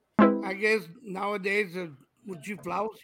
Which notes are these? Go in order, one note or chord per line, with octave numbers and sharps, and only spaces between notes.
G#3 C4 E4 B4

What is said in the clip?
I guess nowadays uh, with you flowers,